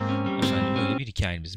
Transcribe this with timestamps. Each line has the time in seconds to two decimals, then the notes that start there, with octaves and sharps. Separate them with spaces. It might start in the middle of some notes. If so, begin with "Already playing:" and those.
Already playing: G#2 A#3 C4
0.09 C#4
0.26 G3
0.42 G#2 C4
0.59 G3
0.76 C#4